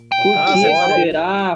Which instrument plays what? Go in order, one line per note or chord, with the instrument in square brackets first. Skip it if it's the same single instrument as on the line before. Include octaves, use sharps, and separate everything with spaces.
[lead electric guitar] G5